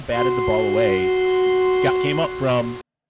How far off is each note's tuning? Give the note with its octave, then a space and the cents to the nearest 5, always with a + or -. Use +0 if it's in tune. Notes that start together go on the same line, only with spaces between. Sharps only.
F#4 +0 C6 +0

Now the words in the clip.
batted the ball away, got came up from